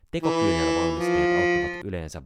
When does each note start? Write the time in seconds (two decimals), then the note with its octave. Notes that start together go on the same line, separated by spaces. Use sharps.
0.23 E3
0.95 F3